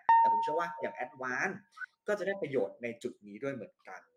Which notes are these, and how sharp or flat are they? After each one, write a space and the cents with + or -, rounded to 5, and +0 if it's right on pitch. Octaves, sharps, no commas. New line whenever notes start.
A#5 -30